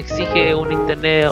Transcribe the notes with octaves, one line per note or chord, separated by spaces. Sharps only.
G#2 D#3 D#5
C5
G#4
F#2 C#3 A#4
A#4
D#3 G#4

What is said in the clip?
exige un internet